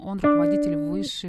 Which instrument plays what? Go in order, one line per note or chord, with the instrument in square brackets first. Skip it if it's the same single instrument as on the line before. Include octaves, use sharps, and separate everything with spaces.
[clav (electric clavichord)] D4